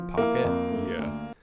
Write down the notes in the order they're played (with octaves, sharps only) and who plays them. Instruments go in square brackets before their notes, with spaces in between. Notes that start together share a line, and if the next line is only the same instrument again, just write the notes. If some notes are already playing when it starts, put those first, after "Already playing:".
Already playing: [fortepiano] F3
[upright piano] A#3 [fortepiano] E4
[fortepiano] F2
A3
D2